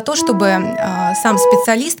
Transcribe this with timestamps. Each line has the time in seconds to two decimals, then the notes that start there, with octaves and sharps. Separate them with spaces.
0.15 E4
0.49 E5
0.81 G#5
1.29 B4 B5